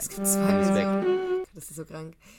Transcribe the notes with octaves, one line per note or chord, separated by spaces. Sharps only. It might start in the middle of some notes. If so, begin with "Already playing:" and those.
G3
F#4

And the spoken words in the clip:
Es gibt zwei Versionen. Das ist so krank.